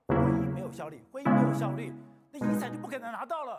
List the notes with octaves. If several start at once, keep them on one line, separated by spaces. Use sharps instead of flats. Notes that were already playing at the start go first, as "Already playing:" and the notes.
E2 C#3 F#3 A#3 E4
C#3 G#3 B3 E4
B2 G#3 D#4